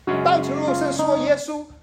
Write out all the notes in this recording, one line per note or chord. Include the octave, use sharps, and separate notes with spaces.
F#2 C#3 G#3 C#4 F#4
F4
D#4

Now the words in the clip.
道成肉身说耶稣